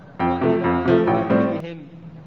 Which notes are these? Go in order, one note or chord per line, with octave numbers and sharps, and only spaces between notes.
F2 G5
C3 F3 A3
F2
C3 F3 A3
A1 G5
A2 G3 C4